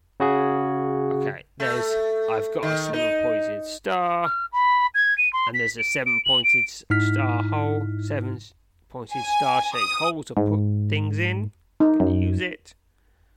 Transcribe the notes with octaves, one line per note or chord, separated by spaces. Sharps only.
C#3 F#4 G#4
A3
D#3
D#4
F6
B5
G#6
D#7
C6
B6
D7
D7
F#7
D7
G#2 D#4 E4 F6 B6
G#5
D#6
G#2
D#4
F#2